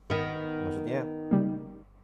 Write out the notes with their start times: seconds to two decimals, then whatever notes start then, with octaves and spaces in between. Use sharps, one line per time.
0.10 D#3 B3
1.31 C#3 G3 A#3